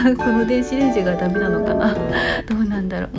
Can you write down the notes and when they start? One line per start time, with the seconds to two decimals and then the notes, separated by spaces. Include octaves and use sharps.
0.19 D4 F#4 A5 G6 D#7
0.80 E4 G4 D5
1.35 A3 G#4 G6
1.63 F#4 D#5
1.95 E2 B2 E3 A#3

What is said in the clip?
この電子レンジがダメなのかな。どうなんだろう。